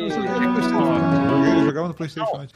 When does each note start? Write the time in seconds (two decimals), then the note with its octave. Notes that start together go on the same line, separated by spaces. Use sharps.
0.10 G4
0.27 F#3 B3
0.44 F#3
0.61 E4
0.77 E3 C#4
0.95 F#2
1.12 C#3
1.29 E4
1.46 A3